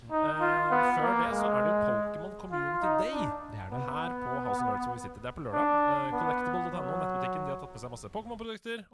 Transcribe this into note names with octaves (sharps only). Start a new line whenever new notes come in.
D#4
F4
B3
A#3
G#3
F4
D#4
D4
B3
D4
B3
F#3